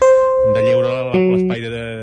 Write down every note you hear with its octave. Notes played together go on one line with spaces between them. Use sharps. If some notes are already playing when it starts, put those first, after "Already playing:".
C5
F#3